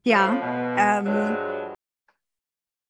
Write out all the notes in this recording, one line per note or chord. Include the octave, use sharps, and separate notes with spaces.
A2 F3
B2
G2 F3 F#3 G#3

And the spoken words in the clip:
ja, ähm